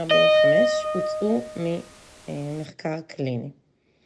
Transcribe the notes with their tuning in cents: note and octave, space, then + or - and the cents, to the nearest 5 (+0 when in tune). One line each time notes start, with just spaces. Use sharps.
D#5 -15